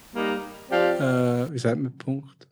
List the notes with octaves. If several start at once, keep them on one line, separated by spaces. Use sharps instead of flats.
G3 A#3 D#4
F3 C4 G4 D5 F5